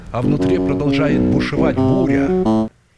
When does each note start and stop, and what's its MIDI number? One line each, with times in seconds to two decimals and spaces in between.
0.23 0.33 31
0.39 0.55 42
0.57 0.78 42
0.85 1.04 49
1.08 1.43 35
1.56 1.69 36
1.77 2.06 48
2.07 2.27 49
2.28 2.45 54
2.45 2.62 45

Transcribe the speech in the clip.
а внутри продолжает бушевать буря–